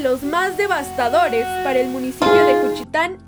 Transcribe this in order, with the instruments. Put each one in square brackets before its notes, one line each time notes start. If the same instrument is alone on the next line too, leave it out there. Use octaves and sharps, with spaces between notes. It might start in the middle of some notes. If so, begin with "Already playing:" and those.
[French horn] F#4
[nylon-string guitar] D#4 G#4 [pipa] F4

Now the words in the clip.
los más devastadores para el municipio de Juchitán,